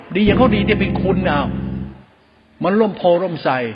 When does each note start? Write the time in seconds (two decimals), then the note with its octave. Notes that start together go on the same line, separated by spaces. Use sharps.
0.27 C2 F2 G#2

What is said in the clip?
ดีอย่างเขาดีที่เป็นคุณเอามันร่มโพร่มใส